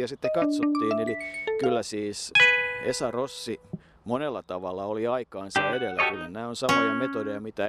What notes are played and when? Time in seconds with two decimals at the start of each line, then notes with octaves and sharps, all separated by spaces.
0.24 D#5
0.42 D4
0.63 D4
0.75 D6
0.91 E5
1.07 B6
1.20 C#7
1.34 C#7
1.47 A4
1.63 F5
2.35 B4 G#5
5.56 D3 D4 G4
5.73 F#5
5.99 F#4 G4 A4 C#5 D#5
6.13 D#4
6.69 C#4